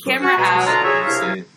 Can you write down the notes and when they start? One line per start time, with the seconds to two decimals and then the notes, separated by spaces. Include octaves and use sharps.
0.22 F#4
0.37 B2 G#3
0.66 D3 F#3 D4 F4 A#5
0.84 G#4 C#5 E5
1.06 C2 C3 E4 F5